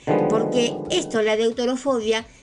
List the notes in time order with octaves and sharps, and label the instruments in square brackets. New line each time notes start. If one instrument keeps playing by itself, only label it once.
[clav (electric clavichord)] D3 D#3 F3 G3 G#3 B3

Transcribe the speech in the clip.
Porque esto, la deuterofobia,